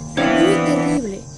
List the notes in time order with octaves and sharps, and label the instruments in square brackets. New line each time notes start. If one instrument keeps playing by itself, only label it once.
[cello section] E3 B3 [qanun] C4 C#5 F5 [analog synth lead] D4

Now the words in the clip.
muy terrible